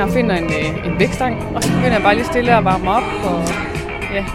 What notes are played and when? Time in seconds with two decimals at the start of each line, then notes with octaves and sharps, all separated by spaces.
0.02 F3 C4 A#4 D5
0.42 C5 D#5
0.76 D#5
0.83 F3 C4 A#4 D5
1.22 D#4
1.63 C3 F3 C4 D4 F4
1.83 D#4 G4
2.03 D4 F4
2.23 D#4 G4
2.43 C3 F3 C4 D#4 G4
2.83 D#4 G4
3.24 F3 C4 D4 F4
3.44 D#4 G4
3.63 F4 G#4
3.84 F4 G#4